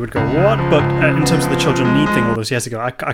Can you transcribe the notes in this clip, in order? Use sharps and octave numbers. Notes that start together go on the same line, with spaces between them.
C#2
C#3
F3
C#2
C#3
B3
F3
F3
G#3
G#3